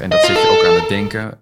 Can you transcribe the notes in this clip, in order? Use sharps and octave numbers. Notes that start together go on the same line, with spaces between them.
D#5
F4
A4